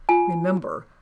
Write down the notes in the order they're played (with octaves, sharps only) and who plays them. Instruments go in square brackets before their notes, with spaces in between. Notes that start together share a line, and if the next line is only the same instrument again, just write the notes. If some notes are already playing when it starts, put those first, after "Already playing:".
[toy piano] F4 G#5